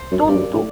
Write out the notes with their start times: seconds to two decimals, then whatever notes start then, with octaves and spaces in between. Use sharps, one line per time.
0.12 F#2
0.28 G2
0.36 F#2
0.53 A2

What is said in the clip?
tudo.